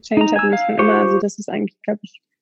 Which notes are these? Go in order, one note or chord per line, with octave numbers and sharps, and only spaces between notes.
D#4 A#5
G#5 E6
F5
F4 G4 C5 C#6